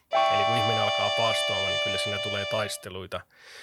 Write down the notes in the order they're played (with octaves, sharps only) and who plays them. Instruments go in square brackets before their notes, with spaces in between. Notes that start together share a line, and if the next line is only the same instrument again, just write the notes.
[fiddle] D5 [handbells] E5 G5 C#6